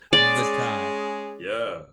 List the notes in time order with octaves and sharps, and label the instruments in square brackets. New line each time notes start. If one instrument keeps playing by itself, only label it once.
[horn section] G#3 C#4 G#4 [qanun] D5